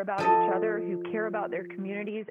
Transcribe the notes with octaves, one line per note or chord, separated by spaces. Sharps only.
F3 A4 D#5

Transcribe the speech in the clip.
about each other, who care about their communities,